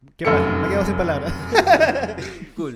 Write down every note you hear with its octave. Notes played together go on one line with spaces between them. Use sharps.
F1 F#2 A4 C#7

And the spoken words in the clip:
Qué paja, me quedo sin palabras. cool.